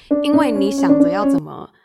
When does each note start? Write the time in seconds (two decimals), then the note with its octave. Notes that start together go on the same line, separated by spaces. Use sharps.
0.11 D4
0.33 D4
0.55 C#4
0.67 C#4
0.78 C#4
0.89 D4
1.00 D4
1.22 C#4